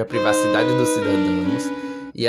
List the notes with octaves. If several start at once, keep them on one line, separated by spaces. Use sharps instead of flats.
D#4 C5
B4
D4 A#4
C#4 B4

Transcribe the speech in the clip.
a privacidade dos cidadãos e